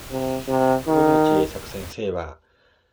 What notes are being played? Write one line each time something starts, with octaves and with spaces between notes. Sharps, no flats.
C3
C3
D#3